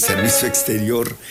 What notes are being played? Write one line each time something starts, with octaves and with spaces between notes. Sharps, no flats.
A#3
A4
D4
C#5
C#4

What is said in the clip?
servicio exterior